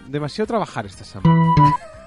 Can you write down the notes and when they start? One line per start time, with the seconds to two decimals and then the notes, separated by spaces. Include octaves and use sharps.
1.25 E3 B5
1.57 D3